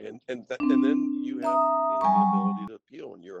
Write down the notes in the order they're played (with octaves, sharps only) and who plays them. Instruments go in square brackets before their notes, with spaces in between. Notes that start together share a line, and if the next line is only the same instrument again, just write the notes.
[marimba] C4 D4
[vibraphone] E5 A#5 D#6
[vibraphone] F#3 G3 C#6 [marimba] G#5 A#5